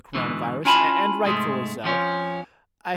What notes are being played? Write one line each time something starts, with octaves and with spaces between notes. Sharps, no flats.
G#2 B2 D3 E3
C#4 E4 F4 G#5 A5 B5
G#2 C3 G#3 A3
F2 F3 C#4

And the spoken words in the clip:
coronavirus, and rightfully so. I